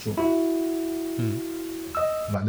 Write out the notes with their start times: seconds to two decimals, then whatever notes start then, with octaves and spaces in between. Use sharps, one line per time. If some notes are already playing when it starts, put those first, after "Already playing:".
0.17 E4 F#4
1.95 D#5 E6